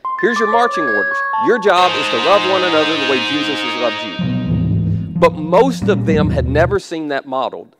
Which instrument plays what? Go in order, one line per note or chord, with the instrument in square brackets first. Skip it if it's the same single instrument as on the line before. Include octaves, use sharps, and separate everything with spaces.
[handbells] C6
A6
D6
C#5
G#6
G#6
C#6
A5
[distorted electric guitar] D#4 C5
[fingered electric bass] B2 F3 F#3
G1 D2 G#2 E3
F3
A#2 G3 A#3 C#4
C#2 G#2 D#3 F#3
D#2 B2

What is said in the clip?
Here's your marching orders. Your job is to love one another the way Jesus has loved you. But most of them had never seen that modeled.